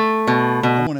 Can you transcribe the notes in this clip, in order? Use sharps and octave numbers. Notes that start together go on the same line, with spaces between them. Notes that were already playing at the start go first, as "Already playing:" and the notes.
Already playing: A3
B2
B2